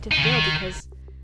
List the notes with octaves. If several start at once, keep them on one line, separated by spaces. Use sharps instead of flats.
D#4
C#3
D#3